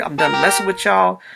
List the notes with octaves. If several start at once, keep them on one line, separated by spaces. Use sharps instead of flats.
A4 A#4
G4